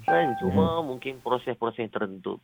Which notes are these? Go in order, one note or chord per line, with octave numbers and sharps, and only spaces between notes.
G5